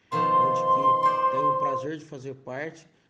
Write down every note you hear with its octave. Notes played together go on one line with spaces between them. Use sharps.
B2 D#3 F3 C6
C5 D5